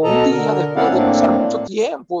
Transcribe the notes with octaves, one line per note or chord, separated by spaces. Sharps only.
B2 A4 D#5 A#5
D3 A#4
C4 C#4 E4 D5 F5 F#5
A2 A#3 C4 D4